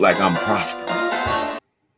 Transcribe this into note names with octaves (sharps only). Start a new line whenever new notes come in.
G#4 B4 C5
B3 F4 D5
A#3 F4 D#5
B3 A4 B4 C5
A3 D4 C#5 D#5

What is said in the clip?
like I'm prospering.